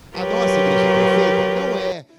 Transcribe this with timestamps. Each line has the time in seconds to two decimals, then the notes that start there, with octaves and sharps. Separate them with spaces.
0.16 F#3 F4 G4 A#4 B4 C#5